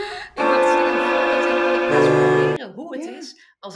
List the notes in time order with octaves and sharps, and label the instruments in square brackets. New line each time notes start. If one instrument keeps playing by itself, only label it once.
[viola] B3 F4 [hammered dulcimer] C#4 D4 A4 [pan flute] C5
[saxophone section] B2 D3